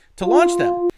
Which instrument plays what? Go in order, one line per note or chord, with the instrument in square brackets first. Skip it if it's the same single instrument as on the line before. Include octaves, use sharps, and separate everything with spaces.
[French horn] F4